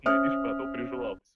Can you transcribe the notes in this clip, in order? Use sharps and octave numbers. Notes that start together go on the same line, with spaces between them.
C#4 C5 E5 D#6 F6